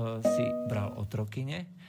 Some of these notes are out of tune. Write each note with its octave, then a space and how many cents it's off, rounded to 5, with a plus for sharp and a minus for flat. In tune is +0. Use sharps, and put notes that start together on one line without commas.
B3 -35 D#5 +0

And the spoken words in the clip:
si bral otrokyne,